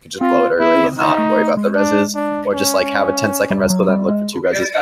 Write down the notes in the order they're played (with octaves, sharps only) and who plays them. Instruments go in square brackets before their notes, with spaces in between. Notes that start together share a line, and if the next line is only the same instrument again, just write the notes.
[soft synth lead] C4 [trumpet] F4
[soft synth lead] B3 [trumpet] E4
[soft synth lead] C#4
C4
[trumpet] D#4
[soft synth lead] A3
A3
G#3
[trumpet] D4
D4
C#4
[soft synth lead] G3
F#3
G3
G#3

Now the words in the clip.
can just blow it early and not worry about the reses, or just like have a 10 second res cooldown and look for two reses.